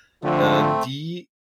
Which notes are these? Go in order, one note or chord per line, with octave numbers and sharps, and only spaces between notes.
D3 F3 A3 C4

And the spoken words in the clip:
äh, die